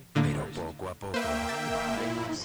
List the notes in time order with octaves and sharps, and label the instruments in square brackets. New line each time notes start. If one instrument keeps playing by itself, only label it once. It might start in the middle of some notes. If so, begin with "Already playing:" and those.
[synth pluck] A2 D3 A#3
[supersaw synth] A#3 E5 G5 [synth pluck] B4 C5
[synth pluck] A6 B6
[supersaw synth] A#2 E4